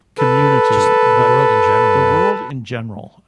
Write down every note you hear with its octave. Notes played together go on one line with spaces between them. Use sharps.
A4 B4